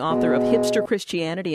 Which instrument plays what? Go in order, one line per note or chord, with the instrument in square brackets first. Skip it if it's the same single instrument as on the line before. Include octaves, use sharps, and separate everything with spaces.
[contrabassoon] B2 [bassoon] G#3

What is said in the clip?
author of Hipster Christianity